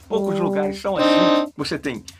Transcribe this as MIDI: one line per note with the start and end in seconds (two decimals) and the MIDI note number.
0.12 0.75 55
0.98 1.39 60
0.98 1.44 62
0.98 1.39 63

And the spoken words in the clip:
Poucos lugares são assim. Você tem